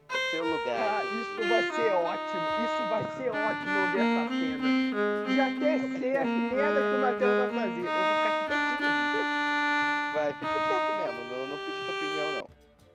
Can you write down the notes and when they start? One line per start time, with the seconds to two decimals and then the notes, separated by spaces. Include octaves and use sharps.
0.10 C5
0.42 A#4
0.74 G4
1.39 F4
1.71 D#4
2.03 D#4
3.32 D4
3.65 D4
3.97 A#3
4.29 C4
4.61 C4
4.94 G#3
5.26 C4
5.58 C4
6.23 A#3
6.55 G#3
7.20 G#3
7.52 A#3
7.84 D#4
8.49 D4
8.81 D4
10.42 D#4
11.07 G4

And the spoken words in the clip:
seu lugar, Ah, entendi. isso vai ser ótimo. Isso vai ser ótimo eu ver essa cena. Já até sei as merda que o Matheus vai fazer. Eu vou ficar aqui quietinho, ouvindo. Vai, fica quieto mesmo, não, não pedi tua opinião não.